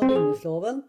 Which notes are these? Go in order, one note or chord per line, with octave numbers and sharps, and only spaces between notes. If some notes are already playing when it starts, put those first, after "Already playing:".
C4
C5
G#4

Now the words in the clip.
og bygningsloven